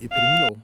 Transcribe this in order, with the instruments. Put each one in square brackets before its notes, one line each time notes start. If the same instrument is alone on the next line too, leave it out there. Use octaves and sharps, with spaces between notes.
[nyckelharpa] F5